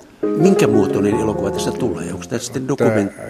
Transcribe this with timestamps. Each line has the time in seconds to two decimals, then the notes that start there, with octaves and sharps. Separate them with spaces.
0.23 G#3 D#4
0.40 F4
0.45 G#3
0.56 G#4
0.68 C#3
0.73 F#4
0.90 G#3
1.12 D#2
1.34 F3
1.44 F#4
1.56 G#3 F4
1.78 F2
2.00 F2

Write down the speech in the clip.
Minkä muotoinen elokuva tässä tulee? Onko tämä sitten dokumentti?